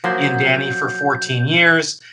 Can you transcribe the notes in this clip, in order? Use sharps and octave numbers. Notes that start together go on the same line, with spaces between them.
F3 F#3 A#3 C5 G6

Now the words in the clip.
in Danny for 14 years.